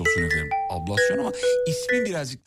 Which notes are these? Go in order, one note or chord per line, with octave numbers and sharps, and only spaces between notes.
A4 B6
A#6
A6 B6
G5
B4 G#6 A#6
B4
B4 A6 B6